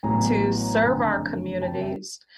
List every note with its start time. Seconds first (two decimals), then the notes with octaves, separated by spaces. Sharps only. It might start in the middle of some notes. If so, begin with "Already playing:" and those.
0.03 A1 A2 F#3 B3 G#5 A#5
0.83 F#1 F2 D3 F3 A3
1.61 F#1 F2 C#3 G5 A5
1.81 E5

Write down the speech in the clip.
to serve our communities.